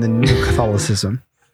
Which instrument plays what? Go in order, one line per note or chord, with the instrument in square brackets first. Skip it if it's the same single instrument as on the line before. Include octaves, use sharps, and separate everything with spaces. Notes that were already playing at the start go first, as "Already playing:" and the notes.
Already playing: [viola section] E3 B3 D4
G4
E3 A3 C4 F4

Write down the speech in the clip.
the new Catholicism.